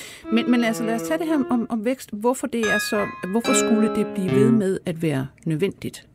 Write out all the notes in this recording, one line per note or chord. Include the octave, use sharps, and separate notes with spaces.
E4
E3
F4
D#6 G#6
C6 B6
G#3 C#4 G5 E6
C3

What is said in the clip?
Men, men altså, lad os tage det her om, om vækst. Hvorfor, det er så, hvorfor skulle det blive ved med at være nødvendigt?